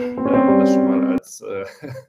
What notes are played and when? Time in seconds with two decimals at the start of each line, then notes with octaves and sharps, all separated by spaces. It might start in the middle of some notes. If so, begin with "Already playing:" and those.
Already playing: B3
0.17 C4
0.25 C#4
0.34 C4
0.48 G3